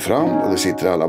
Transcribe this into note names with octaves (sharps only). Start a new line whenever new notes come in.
D#4
C#4
D#4
F#4